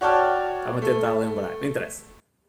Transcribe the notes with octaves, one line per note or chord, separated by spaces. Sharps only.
F#4 C#5 D5 G5 A5 F6
A3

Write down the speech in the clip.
estava a tentar lembrar. Não interessa.